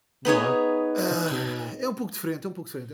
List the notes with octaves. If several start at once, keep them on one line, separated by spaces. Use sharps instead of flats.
B3 D#4 G#4 C#5